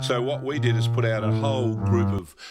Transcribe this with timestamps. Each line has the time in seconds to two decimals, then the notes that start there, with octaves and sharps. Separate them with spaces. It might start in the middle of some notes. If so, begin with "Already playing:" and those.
Already playing: C3
0.53 A#2
1.16 A2
1.78 G2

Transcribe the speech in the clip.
So what we did is put out a whole group of